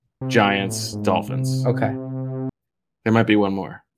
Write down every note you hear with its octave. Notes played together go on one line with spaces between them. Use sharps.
C3
B2
A#2
A2
G#2
C3